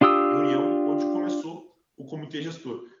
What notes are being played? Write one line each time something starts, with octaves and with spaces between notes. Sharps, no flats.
D4 F4 G4 D#6 E6